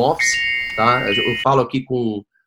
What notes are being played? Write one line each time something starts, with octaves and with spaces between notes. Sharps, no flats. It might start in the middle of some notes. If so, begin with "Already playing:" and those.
A#6 C7 C#7
F7
D#7 F#7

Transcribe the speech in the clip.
office, tá? Eu falo aqui com,